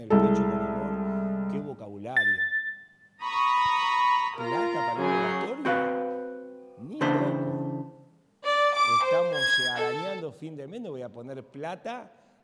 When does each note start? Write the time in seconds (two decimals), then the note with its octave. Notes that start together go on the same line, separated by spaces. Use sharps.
0.10 C2 G#3 A4
2.17 A6
3.22 A#5 B5 C#6 D#6
4.38 F4 A#4 A#5
5.00 F#2 C#3 F#3 G#4
5.65 C4 F#4 B4 F5
7.01 C#3 E3 D4 E4 C5
8.46 D5
8.76 D6
9.04 C5
9.37 G#6
9.77 A4